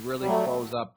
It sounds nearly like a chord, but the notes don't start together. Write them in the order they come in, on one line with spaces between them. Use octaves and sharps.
G3 F#3 A3